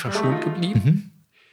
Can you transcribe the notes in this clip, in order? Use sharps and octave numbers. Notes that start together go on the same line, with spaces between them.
G3
A3
D#4
F4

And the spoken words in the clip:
verschont geblieben. Mhm.